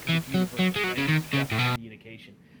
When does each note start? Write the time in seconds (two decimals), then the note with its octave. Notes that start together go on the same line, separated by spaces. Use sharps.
0.09 E3
0.34 F#3
0.59 F#3
0.76 G#3
0.84 F#3
0.98 C#3
1.09 D#3
1.33 C#3
1.52 A2
1.58 B2